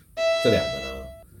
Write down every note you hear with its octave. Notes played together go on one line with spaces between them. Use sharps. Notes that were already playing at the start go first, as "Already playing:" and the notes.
E5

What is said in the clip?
这两个呢，